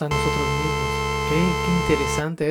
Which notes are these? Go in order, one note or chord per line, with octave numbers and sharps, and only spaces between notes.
C#2 A4 C6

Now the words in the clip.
a nosotros mismos. Qué, qué interesante